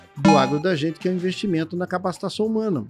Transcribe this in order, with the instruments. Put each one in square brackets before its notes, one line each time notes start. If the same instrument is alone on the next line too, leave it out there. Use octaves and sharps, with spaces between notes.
[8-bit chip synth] G3 G#5